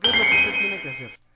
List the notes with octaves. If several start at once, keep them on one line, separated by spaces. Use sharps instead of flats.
G7
C7
C#7
D#7